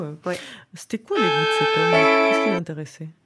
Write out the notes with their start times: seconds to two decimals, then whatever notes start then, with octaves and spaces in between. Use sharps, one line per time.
1.16 A4 G#5 G6
1.93 C#4 E4 E5 C#7 D7